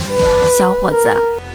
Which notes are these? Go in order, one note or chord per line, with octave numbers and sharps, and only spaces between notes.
B4
A#4